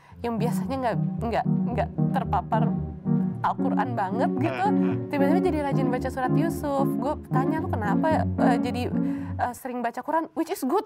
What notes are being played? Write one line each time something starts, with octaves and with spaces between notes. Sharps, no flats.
F2
D#3 F#3
F2
D#3 F#3
D#2
D#3 F#3 A#3
D#2
D#3 F#3 A#3
D#2
D#3 F#3 A#3
D#2
D#3 F#3 A#3
A#2
F#3 C#4 F#4
A#2
F#3 C#4 F#4
A#2
F#3 C#4 F#4
A#2
F#3 C#4 F#4
D#2
D#3 G#3 C#4 F4
D#2
D#3 G#3 C#4 F4
D#2
D#3 G#3 C#4 F4
D#2
D#3 G#3 C#4 F4
F#2
F3 A#3 C#4
F#2
F3 A#3 C#4
F#2
F3 A#3 C#4
F#2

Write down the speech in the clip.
yang biasanya nggak nggak nggak terpapar Al-Quran banget gitu, Eh, eh. tiba-tiba jadi rajin baca surat Yusuf. Gue tanya lu kenapa eh, jadi eh, sering baca Quran, which is good.